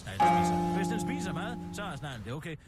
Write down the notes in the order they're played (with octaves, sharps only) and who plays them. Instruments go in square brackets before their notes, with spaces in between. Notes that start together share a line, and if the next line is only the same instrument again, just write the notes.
[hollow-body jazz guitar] G2 F3 [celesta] G#5